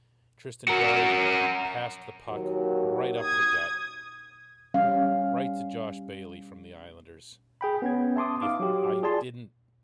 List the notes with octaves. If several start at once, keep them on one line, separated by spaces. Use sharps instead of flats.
F#4 A#4
D#2 F#3
D#6 G#6
G3 C#4 F5
G#4 G5 B5
B3 C#4 G#6
E5 A5 C6 D6 D#6
D#4 F5 D6
F#3 G4
F4 G#4 D5 G#5 A5 C6